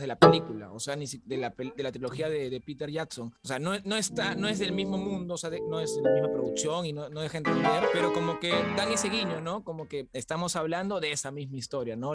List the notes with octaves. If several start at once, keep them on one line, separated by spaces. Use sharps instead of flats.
E3 G#4 A4 D5
C#2 E3 A#3
D2 G3
A1 A4
C#4 C5 D#5
E3 G#3 C4 D6 B6
E5 F5 G5 B5 C#6 E6
G#4 A#4 B4 C#5
D#4 G#4 B5
F2 A#2 G#3 D5 D6 C#7